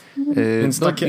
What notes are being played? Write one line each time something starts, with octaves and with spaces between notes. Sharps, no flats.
C#4
D4
C#4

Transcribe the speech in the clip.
Yy, Więc no, takie...